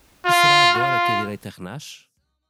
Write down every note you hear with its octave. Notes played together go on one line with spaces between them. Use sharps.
F4
F4